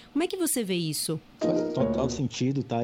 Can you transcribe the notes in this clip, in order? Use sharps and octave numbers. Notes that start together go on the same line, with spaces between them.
F3 B3 D#4 A#4 D#5
A#4
D2 A#2 C#5
B2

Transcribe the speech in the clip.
Como é que você vê isso? Faz total sentido, tá?